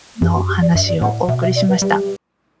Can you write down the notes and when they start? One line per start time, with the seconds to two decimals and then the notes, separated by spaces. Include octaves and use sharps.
0.22 F#2 G4
0.35 F#4
0.48 G4
0.62 D5
0.75 G2 E5
0.88 D5
1.02 A2 F#5
1.28 B2 E5
1.42 E5
1.56 D5
1.69 B4
1.82 G3 G4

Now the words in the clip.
の話をお送りしました。